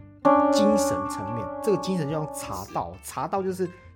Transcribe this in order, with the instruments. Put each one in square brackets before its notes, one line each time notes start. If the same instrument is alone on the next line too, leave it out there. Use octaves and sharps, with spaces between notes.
[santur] C#4 D4